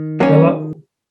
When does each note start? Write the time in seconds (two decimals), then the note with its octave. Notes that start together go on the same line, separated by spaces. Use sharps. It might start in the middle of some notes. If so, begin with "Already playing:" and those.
Already playing: D#3
0.20 F#3 A#3 C#4